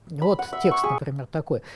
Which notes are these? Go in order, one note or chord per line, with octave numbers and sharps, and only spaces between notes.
B5
F#5
E5
C#6
G#4